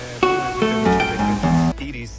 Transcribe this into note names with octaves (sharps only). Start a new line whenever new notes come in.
F#4
A3
F#2
G5
G#2
E2